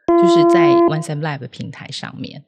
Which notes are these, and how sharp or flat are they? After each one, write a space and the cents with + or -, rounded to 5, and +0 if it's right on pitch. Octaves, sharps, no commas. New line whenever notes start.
F4 -40